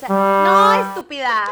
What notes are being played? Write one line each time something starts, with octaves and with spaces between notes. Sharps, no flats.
G3